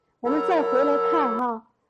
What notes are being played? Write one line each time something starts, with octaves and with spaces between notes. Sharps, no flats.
F#3 E4 A4 A#4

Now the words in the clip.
我们再回来看哈，